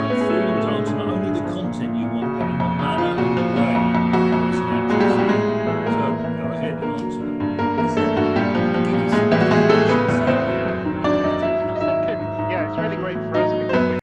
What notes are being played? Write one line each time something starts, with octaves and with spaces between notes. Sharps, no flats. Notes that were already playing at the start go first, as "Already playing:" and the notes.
Already playing: A2 C#4 C#5
A2 B3 B4
G#4
F#3 A3 A4
A2
A4
D3 G#3 G#4
G2 G#3 G#4
G2
D3
F3
A#2
A#2
A#2
C#3 F#4
F2
F2
C#3
F3 F4
A#2 F#4
F3
A#2
F2
F2
F2 F#4
F2
F#3
A#2
A#2 G#3 G#4
G3 G4
A#2 F#4
G3 G4
A2 G#3 G#4
A2
E3 A3 A4
A2 A#3 A#4
E3
E3
E3
E3
D3 A#3 A#4
F#3
D3
G2
G2 A#3 A#4
E3 A#3 A#4
G2 A3 A4
G2 F#4
A#2 G3 G4
F3
F3
A#2
A2 G#3 G#4
E3 G3 G4
F#4
E3 G#3 G#4
A2 A3 A4
C#3 B3 B4
E2
E2 C4 C5
F#3
F#2
D#3
F#3 D4 D5
F#2 D#4 D#5
F#3 E4 E5
G#2
D#5
D#3 E4 E5
F#3
G#2
G#2
G#2
E3
F#3
A2
F#3 D#4 D#5
F#3
C5
F#2 B3 B4